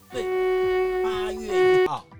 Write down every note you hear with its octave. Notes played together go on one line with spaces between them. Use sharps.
F#4
F#4